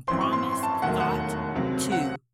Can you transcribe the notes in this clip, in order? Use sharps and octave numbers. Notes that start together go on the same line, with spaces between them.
G#1 F#2 E3 C4 C6
C#6
C6
C6
A5
E1 D#2 D#3 F#3 A3 F#5
F#5
C#2 C3 F#3 C4
F#5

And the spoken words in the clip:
promise, thought to